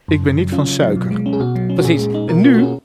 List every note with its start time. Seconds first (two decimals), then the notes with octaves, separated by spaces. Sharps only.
0.08 F#2
0.24 C#3
0.38 F#3
0.52 C#4 F4
0.67 C#3
0.82 F#3
0.96 B2
1.11 G#3
1.26 C#4
1.33 G#4
1.40 B2 F#4
1.55 F#3
1.69 C#4
1.79 F#4
1.85 A#2 G#4
1.99 G#3
2.14 D#4
2.28 B2 A#4
2.43 A#3 F4
2.54 C#4 F#4
2.63 G#4